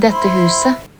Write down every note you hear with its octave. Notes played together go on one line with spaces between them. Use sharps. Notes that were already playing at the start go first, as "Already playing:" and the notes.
E4 C5 B5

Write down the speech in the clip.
dette huset.